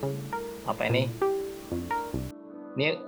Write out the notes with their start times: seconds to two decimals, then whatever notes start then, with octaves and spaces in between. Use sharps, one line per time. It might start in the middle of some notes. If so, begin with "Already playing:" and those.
0.03 C#3
0.33 A#4
0.90 A#2
1.22 G4
1.72 F2
1.91 A#4
2.13 C2